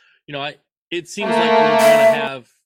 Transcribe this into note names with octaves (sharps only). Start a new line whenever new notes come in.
A3 A#3
E5